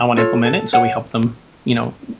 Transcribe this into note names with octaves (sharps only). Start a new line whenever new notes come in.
F4 A4 C#5
A4
C#5 F#5